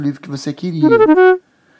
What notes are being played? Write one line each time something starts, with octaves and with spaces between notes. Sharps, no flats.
D#4
A#4
A4
D#4
F#4